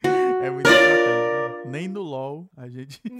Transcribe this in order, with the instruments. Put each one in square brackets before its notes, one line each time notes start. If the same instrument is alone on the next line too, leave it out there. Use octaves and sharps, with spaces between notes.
[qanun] F#4
[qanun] D4 F4 [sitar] A#4 C#5 D5